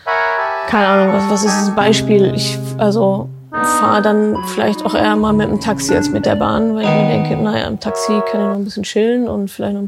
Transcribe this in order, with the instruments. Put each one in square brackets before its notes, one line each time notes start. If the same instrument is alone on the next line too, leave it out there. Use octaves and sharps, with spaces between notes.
[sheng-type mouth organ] A#4 C#5 E5 F#5 G#5 B5
G4 E5 G#5 A5 B5
F5 F#5 A5 A#5 D6 D#6
A4 C#6
D#4 G4 A4 G#5
[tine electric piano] C3 [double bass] G#3
[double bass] B3 D4 [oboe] D#4
[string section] F#3 [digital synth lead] B5
[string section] D#4
D2 A2
A1 C#3
[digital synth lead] D4
D5
[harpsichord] D#3 B3 D#4
[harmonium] F#4 A#4 C#5 E5